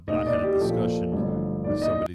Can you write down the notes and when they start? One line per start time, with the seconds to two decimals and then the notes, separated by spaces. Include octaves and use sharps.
0.08 F1 D#2 D#3 D#5
0.26 D5
0.43 G4
0.60 A#1 A#2 F3 A4
1.12 A1 G2 D3 F3
1.64 D#2 D#3 D5
1.82 D#5